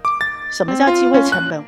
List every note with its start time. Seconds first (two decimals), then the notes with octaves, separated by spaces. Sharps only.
0.05 D6
0.21 A6
0.68 C4
0.87 F4
1.14 C#4
1.32 F#6